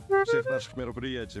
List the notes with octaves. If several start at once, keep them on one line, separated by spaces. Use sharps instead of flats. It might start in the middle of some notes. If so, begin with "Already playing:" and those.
G4
A#4
C5